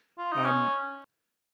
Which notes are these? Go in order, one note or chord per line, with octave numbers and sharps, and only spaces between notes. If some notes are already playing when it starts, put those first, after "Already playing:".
F4
D#4
C#4